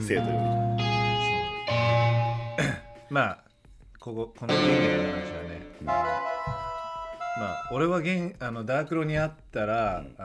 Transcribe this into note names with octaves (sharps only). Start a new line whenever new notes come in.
C2 A#2 F5
G#4
A#2 D5 G#5 C6
F2 D3 F#3
C#4 F4 E5 F5
B4 B5
E5 B5
F5 E6